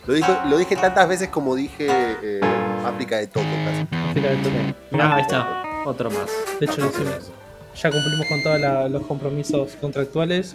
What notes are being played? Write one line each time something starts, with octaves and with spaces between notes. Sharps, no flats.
F#3 C4 C#4 F#4
C#3 F#4
B3 F#4 A#4
G2 A#2 F4 A4 G#5
D#3 G#4
E2
C#3 G3
D#3
A5
F#4
D#4
G#4
A4
G4
D#4
C#4
F4
D5
F#6
C7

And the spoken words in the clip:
Lo, dijo, lo dije tantas veces como dije eh, África de Toto casi. África de todo. Sí. Mirá, ahí está. Toto. Otro más. De hecho, África. Ya cumplimos con todos los compromisos contractuales.